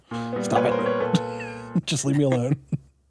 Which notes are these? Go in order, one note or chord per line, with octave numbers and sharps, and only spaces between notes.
A#2
G3 B3
A#2 B4 C#5
A#4 C5
G3 B3
B4 C#5
A#2 A4 B4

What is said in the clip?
stop it, just leave me alone.